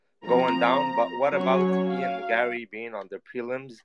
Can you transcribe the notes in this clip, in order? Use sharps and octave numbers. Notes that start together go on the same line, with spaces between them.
F3 C4 A#5
F#3 C#4 C#5
F5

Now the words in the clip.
going down. But what about Ian Garry being on the prelims?